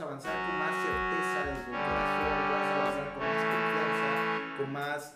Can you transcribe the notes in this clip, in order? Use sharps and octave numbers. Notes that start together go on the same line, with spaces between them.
F#3 C#4 F#4
D3 G3 C#4
E3 A3 C#4